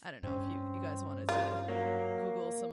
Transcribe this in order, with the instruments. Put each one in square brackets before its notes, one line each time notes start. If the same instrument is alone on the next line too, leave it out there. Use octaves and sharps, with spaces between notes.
[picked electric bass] G2 C#4 [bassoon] C4
[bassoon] C2 [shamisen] F4
[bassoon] F#3 [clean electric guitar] A#3